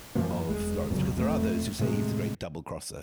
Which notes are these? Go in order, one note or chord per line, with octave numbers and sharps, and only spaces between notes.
F#2 E3 F3 A#3
E1 G#3
D1 C#2 F#2 B2
E1 F2 C#3 A3
A2 C3 G#3